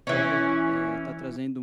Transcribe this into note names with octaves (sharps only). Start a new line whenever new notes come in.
E3 C#4